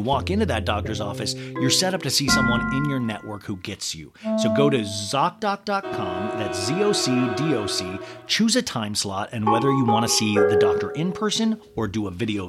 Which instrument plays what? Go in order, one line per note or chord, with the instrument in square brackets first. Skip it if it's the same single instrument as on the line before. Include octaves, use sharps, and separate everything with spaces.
[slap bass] F2
C3
[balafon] E4 B4
[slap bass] G1 F#3 B3 [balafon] A3 [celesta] C6 F6 B6
[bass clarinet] A3
[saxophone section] A#2 D#4 E4 F#4
[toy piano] E4 F#4 G4 G#5 A5 C#6
G4 A4 G#5
G#4 B4 C#5 D5 F#5